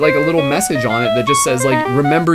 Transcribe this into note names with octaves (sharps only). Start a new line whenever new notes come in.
C5
C#4
F#5
D#5
F5
E5
C#6
A#3
C5
D#4
G4
F#5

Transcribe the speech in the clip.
like a little message on it that just says like remember